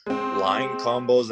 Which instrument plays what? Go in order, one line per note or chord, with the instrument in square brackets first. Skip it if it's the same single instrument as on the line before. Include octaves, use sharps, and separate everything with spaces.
[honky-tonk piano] G#3 C4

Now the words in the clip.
line combos.